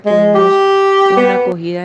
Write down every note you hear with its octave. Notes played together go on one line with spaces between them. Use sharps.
G#3
G4
B3